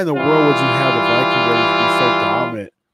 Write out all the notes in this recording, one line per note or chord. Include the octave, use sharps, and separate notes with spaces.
E3 G3 F4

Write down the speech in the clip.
in the world would you have the Viking Raiders be so dominant